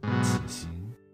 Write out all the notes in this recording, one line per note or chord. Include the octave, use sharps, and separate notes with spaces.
G#2 B2 F#3